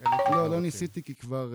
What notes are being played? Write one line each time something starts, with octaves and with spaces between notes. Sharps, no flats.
A#5
G5
C#5
G5
D6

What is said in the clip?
1,000, אז לא, לא רוצים. ניסיתי, כי כבר